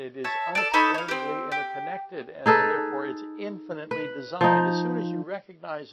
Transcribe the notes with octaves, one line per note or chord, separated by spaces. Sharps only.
C#5 E5 A5
A4 D5
D#4 A4 C#5 B5
C#5 F5
C4 G4
G4
D#4 G#4 A4 B4
B4
F3 D#4